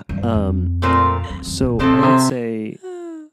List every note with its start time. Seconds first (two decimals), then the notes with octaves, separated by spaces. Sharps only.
0.09 G2
0.34 F2
0.82 A#2 A3 C4 F4 A#4
1.30 F2
1.47 F2
1.63 A#2
1.79 A#2 F3 A3 C4 E4 A4
2.03 C3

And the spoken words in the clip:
Um, so I would say,